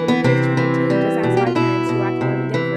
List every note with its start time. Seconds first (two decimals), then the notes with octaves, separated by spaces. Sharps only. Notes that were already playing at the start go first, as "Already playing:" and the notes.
Already playing: E3
0.08 B3
0.24 C3 C4
0.57 E3
0.90 G3
1.23 B2
1.37 G4
1.46 F4
1.55 B2 E4
1.89 B2
2.21 C3
2.54 E3